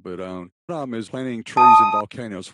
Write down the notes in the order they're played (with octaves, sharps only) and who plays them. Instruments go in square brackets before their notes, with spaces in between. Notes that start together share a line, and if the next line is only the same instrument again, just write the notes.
[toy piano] A5 [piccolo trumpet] D#6